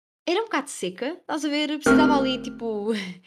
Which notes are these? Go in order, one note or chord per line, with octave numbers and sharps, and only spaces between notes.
G1 A3 C4 G4 A#4 F6